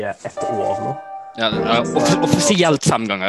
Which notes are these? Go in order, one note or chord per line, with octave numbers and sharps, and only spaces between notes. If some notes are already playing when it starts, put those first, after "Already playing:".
D#4 D5 G5
E3 G3 A#3 B3 G4
D4 C5 G5 G#5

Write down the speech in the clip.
eh, ett år nå. Ja, eh, off offisielt fem ganger.